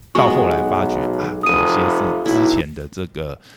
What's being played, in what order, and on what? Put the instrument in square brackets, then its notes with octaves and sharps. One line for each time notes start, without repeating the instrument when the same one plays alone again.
[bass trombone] F1 [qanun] F#3 G#3 B3 [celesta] C#6
[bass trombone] B1
[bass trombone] F1 [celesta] D#6 D#7
[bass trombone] B1 [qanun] E4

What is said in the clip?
到后来发觉啊，有些是之前的这个